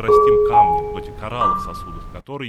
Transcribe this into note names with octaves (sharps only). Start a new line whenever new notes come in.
G#4
G#5
D6